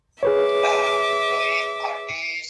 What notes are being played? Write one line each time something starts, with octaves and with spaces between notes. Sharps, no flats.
G#4 B4 C#5 E5 D6